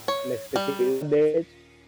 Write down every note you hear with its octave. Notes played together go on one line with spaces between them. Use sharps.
C#5
G3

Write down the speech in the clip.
la especialidad de Edge,